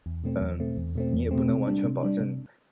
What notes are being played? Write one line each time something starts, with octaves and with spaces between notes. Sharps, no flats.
E2
B2 A3 C4
E2
B2 A3 C4
E2
B2 A3 C4
E2
B2 A3 C4
C3
G3 D4
C3
G3 D4
C3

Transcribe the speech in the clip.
嗯，你也不能完全保证